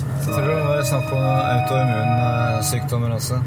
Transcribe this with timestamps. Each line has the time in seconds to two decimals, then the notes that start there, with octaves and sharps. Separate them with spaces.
0.28 D#4 D5 D#6
1.22 F#5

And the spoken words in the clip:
Jeg tror det var snakk om autoimmunsykdommer også.